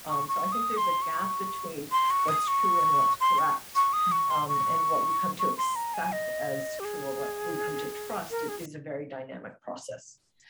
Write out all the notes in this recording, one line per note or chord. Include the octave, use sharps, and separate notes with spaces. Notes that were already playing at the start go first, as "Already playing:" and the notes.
C#6
C#6
D#6
C6
C#6
C6
C#6
D#6
C#6
C6
C#6
C#6
D#6
C#6
C6
C#6
C#6
C6
A#5
G#5
D#5
G4
G#4
A#4
G#4